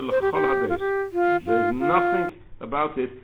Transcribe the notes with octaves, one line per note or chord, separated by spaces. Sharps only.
C5
G4
G4
F4
G4
F4
F4
F4